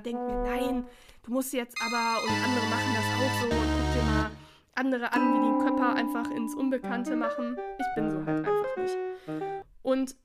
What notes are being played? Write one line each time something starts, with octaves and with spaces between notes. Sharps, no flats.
B3
D#6 C7
G#2 A5 B5
D2 D#4
C4 D4 B5
G3
D#4
D5
G4
F#5
D#3
D#3
G#4
C5
F#4
D#3
G4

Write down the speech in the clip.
denke mir, nein, du musst jetzt aber und andere machen das auch so und guck dir mal andere an, wie die den Körper einfach ins Unbekannte machen. Ich bin so halt einfach nicht. Und